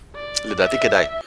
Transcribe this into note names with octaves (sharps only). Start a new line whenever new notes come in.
D5
E5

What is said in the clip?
לדעתי כדאי.